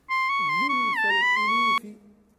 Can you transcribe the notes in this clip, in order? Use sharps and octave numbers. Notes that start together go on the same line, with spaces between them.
C6
C#6
C6
C#6
A5
A#5
B5
C6
C#6